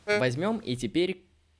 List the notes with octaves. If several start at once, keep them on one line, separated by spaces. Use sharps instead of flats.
G#3